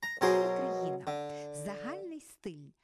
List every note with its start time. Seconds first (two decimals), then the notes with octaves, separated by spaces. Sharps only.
0.03 A#5
0.21 B2 F#3 G#4 A#4 C5
1.07 D3